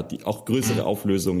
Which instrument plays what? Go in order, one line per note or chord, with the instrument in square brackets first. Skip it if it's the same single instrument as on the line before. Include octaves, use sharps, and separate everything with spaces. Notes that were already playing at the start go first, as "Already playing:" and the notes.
[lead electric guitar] A2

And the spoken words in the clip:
Die auch größere Auflösung.